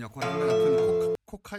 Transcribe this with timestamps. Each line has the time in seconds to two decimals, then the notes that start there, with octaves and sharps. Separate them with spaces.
0.22 A2 F3 F5
0.50 E5
0.78 F5